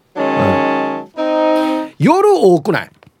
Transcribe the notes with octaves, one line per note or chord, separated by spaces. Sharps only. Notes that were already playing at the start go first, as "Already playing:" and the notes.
D#3 F#3 G#3 C#4 A5
C4 D#4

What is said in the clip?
はい。夜多くない？